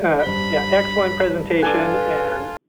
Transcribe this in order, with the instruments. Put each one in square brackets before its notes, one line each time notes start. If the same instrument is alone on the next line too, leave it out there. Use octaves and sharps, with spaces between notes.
[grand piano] G2 C5 G7 [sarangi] B5
[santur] D4 A4 G#5 [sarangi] F4 [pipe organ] B4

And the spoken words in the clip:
Uh, yeah, excellent presentation and